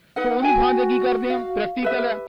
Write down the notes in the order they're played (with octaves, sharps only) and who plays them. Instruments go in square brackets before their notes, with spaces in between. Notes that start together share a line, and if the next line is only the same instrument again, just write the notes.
[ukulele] D#4 B4 F#5
[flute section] F#4 [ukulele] G5 G#5
[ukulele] F5
G4 B4 E5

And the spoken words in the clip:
ਸੋ ਉਹਦੀ ਥਾਂ ਤੇ ਕੀ ਕਰਦੇ ਆ? ਪ੍ਰੈਕਟੀਕਲ ਹੈ